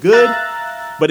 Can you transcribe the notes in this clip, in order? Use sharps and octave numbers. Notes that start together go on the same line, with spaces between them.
E5 F5 A#5 E6 F#6 A6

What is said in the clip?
good, but